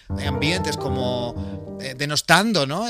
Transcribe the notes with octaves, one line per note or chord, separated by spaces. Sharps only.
G2
G2 A4
A#4
D#3 A4
G2 A4
D#3 G4
G2
D#4
G3
D#3
G2
D#3
G3